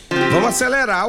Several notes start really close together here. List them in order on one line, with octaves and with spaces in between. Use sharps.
F3 C4 G4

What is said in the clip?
vamos acelerar.